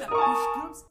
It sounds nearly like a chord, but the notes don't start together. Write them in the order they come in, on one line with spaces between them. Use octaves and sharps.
D#6 A#4 C#6 A5 G#5